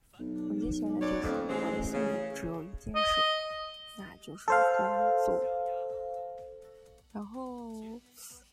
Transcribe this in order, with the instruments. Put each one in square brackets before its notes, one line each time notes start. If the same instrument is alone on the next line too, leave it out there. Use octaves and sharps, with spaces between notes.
[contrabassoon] B1
[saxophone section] F#2 C#5 D5
[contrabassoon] D#1 [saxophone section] F2
[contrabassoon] A1 [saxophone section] G#3 C4
[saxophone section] C#3
[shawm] D#5
[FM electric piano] A4 C5 F5